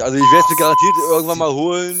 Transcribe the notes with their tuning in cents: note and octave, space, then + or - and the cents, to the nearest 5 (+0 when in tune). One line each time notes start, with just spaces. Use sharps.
B5 +35